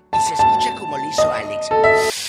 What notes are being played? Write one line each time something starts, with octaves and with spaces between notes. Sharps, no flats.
A5
A5
D#5
A4
E5